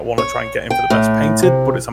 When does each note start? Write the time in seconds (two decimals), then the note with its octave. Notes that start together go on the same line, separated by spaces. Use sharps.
0.18 C#5
0.70 G5
0.90 A2
1.43 C3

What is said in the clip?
want to try and get in for the best painted. But it's a